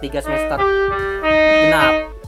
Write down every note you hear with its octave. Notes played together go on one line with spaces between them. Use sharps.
D#4
G4
G3
D#4
D#4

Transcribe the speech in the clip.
3 semester genap.